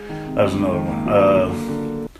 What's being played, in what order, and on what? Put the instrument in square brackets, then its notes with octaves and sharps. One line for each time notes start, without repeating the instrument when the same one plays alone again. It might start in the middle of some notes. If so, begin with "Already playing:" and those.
Already playing: [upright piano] G#3
D#3
C3
C#2
C#2
D#3
A#3
F#3
A#3
D3
A#3
D3